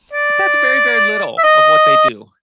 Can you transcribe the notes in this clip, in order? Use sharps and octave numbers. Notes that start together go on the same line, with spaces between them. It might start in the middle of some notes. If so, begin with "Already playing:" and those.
D5
E5
D#5